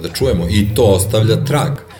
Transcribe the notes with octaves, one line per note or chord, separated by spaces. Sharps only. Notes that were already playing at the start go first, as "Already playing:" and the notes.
E2
E2
F#2
A2
F#2
A2
C#3
E3
C#3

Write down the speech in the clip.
da čujemo i to ostavlja trag,